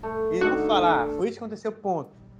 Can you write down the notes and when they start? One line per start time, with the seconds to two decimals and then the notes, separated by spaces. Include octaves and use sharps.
0.03 A3
0.41 D#3 D4 F#4 A4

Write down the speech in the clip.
ele não fala, ah, foi isso que aconteceu, ponto.